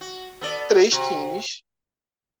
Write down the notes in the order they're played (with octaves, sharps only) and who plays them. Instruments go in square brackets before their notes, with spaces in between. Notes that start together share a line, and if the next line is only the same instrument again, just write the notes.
[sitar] F#4
B3 A4 D5
C3 F#4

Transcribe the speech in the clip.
três times